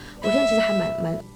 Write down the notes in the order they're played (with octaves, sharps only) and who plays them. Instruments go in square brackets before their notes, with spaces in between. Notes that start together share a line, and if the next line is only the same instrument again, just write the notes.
[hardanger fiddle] E5